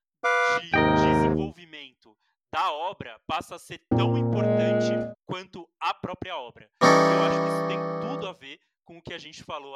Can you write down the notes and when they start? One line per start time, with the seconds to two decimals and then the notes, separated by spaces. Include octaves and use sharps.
0.24 B4 F5 D6
0.74 D#2 G#2 C3 A#4 D#5 G5
3.91 A#2 A#3 C4
4.35 G#3
6.81 E3 G3 C#4 D#4 E4 A4